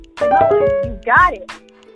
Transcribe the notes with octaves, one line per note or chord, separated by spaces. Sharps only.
D5
G5
E5
G#4
C#5